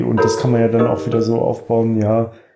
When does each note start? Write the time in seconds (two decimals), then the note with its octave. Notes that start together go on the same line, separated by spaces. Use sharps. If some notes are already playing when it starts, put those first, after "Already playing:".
0.17 E4 F#4 A4 A#4 C#5 B5
0.79 D#4 G4 A#4 B4 D#5
1.12 A#4